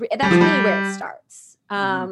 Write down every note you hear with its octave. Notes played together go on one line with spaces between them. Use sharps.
G3
F3
G3